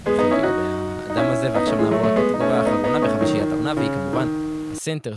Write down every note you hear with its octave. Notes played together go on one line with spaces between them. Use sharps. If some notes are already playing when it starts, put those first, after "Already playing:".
G#3 B3
B3 D#4
C#4 E4
D#4 F#4
D#4
C#4 E4
B3 D#4
A3 C#4
E3 G#3
F#3 A3
F#3 A3
G#3 B3
D#4
A3 C#4
A3 C#4
B3 D#4
B3 D#4
A3 C#4
D#3 F#3
D#3
C#3
D#3